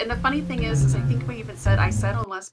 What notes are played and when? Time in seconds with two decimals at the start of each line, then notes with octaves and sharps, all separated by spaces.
0.12 F3
0.58 D#3
0.69 C#3
0.81 C3
0.93 A#2
1.65 G#2
1.81 A#2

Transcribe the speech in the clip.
And the funny thing is, is I think we even said I said on last